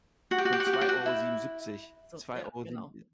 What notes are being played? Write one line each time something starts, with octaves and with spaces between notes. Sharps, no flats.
F#4
G4
F#4
G4
F#4
G4
F#4
G4
F#4
E4